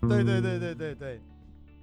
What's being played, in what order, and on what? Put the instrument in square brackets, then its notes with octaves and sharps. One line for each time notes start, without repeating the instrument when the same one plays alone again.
[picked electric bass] A#2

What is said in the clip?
对对对对对对，